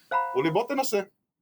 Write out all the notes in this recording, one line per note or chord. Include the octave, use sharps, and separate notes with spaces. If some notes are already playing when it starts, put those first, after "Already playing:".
C5 F5 F#5 A#5 B5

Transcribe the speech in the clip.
אמרו לי, בוא תנסה.